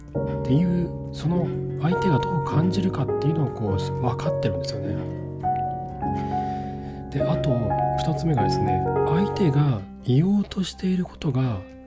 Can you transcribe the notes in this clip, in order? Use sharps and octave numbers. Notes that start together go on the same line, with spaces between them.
D#2 C#3 G#3 C#4 A#4
F#1 F#2 F#3
A#4
G#1 G#2 F#3 D#4
G#4
F#1 F#2 C#3 A#4
C#5
F#2 C#3 A#3 D#4
F#5
F#2 C#3 G#3 G#5
F#5
C#2 C#3 F#3 D#5
D#5
G#5
F#5
F#1 F#2 F#3 G#5
F#5
A#4
G#4
D#4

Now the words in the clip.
ていうその相手がどう感じるかっていうのをこう分かってるんですよね。であと2つ目がですね相手が言おうとしていることが